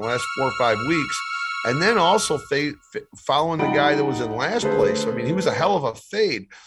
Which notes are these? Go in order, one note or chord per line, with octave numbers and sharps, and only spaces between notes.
C#6 E6 F6
F3 G3 D#4 F#5 B5 D7
D3 A3 G#4 B4 C5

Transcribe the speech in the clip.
last four or five weeks and then also fa- following the guy that was in last place. I mean, he was a hell of a fade.